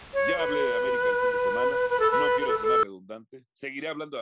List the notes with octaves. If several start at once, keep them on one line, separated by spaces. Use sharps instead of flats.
C#5
B4
B4
A4
B4
B4
A4
A4